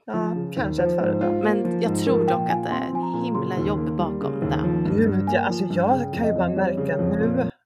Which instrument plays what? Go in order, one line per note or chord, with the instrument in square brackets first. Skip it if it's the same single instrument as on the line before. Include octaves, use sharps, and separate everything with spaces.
[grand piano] F3
C#3
D#2
[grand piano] F3 [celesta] C5
[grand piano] G#2
F4
A#3
F3
G#2
[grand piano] F3 [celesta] A#4
[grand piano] A#2 [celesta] G5
[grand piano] F4 [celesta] G#5
[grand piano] C4 [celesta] C6
[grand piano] F3 [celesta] G#5
[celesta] A#5
[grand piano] A#2
[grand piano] C#3 [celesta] C6
[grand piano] D#2
A#3
G3
C#3
D#2
F3
G2
G2
[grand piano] A#3 [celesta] G#5
[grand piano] F3
G2
[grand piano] C#3 [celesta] G5
[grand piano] F2
[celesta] D#5
[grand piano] F2
[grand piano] G3 [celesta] C#5
[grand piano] C#3
[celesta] C#5
[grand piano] F2
A#2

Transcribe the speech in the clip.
Ja, kanske att föredra. Men jag tror dock att det är ett himla jobb bakom det. Gud, ja, alltså jag kan ju bara märka nu